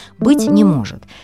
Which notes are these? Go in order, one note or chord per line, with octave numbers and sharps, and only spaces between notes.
A3
D4
A3
D4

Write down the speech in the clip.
быть не может.